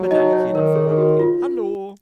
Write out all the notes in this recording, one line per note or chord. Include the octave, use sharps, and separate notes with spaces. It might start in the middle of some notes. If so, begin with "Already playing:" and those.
Already playing: F#3
D#4 D#5
C#5
D#3 A#4
G#4
D#3
F#4
F4